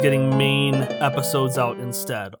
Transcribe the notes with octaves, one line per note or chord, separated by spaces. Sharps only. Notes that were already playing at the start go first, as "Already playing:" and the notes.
Already playing: A2 C5
G#3
A2 D5
D#5
D5
E3
G3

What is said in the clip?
getting main episodes out instead.